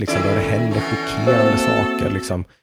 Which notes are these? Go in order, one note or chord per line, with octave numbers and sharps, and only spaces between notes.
D#3 C#4 E4 F4 A4 D5
B2 E3 A3 C#4
A#3 C4 F#4 A4 C5